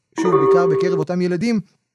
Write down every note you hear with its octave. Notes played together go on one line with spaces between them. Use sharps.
E4
A4
G4